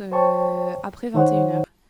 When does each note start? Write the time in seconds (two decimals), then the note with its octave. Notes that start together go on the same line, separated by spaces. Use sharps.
0.12 C5 C#5 G5 A5 C#6
1.14 D#3 D#4 C5 C#5 F#5